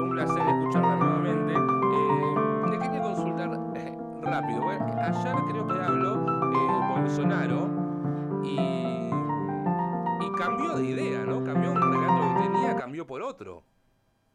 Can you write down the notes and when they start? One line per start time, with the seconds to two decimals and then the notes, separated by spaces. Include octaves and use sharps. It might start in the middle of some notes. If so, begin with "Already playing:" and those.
Already playing: C3 D6
0.11 E6
0.20 E3
0.29 D6
0.40 A5
0.47 C3 A#5
0.66 C6
0.74 F3
0.83 A#5
1.01 D3 D6
1.28 A3
1.55 C3 D6
1.69 D6
1.82 G3 C6
1.96 C6
2.09 D3 A#5
2.23 C6
2.36 A3 D6
2.63 F3 D6
2.81 G5
2.90 A3
2.99 F5
3.17 E3
3.45 A#3
3.72 E3
3.99 A#3
4.25 D3 G5
4.43 A5
4.53 A3
4.62 A#5
4.80 A#2 E5
4.97 F5
5.06 F3
5.15 A5
5.34 D3 C6
5.60 A3
5.69 E6
5.88 C3 E6
6.01 E6
6.15 E3
6.28 E6
6.42 C3 D6
6.55 C6
6.69 G3 A5
6.82 G5
6.96 D3
7.23 F3
7.50 D3
7.77 F3
8.04 D3
8.30 G3
8.58 F3 E5
8.85 A#3 E5
9.12 D3 C6
9.29 A#5
9.39 G3
9.48 G5
9.66 F3 A5
9.79 A#5
9.92 A#3 A5
10.06 A#5
10.20 G3 D6
10.34 D6
10.47 A#3 D6
10.61 D6
10.74 C3
11.00 G3
11.27 C3
11.55 F3
11.76 E6
11.82 C3 D6
11.95 C6
12.08 F3 A#5
12.22 A5
12.36 G3 A#5
12.54 A#5
12.63 A#3